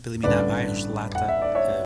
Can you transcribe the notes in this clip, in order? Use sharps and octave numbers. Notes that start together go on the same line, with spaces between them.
A1 G2 D3 B4 D5
F#5
E5
D5
C#5 E5